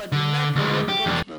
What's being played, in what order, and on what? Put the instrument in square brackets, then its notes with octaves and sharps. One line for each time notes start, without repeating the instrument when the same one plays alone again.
[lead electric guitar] D3
D2 G#3
G4
E2 D4